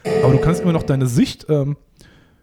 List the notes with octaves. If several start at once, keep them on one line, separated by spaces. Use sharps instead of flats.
D#2 G#2 D3 F3 G#3 A3